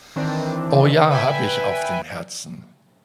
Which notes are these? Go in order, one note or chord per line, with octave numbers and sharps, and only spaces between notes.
D#3 E3 C4 D4
B4 E5 G5 G#5 B5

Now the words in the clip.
Oh ja, habe ich auf dem Herzen.